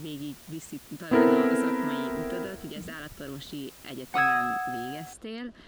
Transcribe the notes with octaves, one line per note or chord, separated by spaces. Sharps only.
B3 C4 E4 A4 A#4
F#5 D#6 E6 G#6